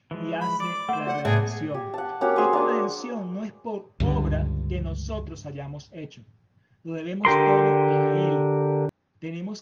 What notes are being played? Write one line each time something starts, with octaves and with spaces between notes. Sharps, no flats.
E3 F3 G#3
B5
D5 D6
A3 C5 F#5
F4 D5 F#5
A2 B3 G#4 E5
G4
F#5 A5
A#3 C#4 F#4 G4
G#4 C5 G#5
A#3 D4
C#2 G2 D3
D3 G4 A#4 C6